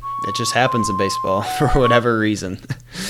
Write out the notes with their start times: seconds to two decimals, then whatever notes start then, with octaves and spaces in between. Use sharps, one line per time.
0.03 C#6
0.65 C6
1.44 F#5
1.83 C#6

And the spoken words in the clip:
it just happens in baseball for whatever reason.